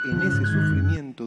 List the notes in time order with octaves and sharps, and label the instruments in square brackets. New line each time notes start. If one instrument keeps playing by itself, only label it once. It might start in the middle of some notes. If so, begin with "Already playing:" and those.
Already playing: [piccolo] F#6
[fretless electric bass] C#3 F3
[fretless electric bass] G#2 [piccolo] F#6
[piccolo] G#6
[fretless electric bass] D#3 G#3
[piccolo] F#6
[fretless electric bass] F#2